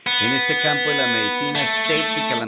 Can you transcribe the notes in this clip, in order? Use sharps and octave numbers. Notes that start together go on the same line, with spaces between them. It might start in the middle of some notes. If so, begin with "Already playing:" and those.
B3
A3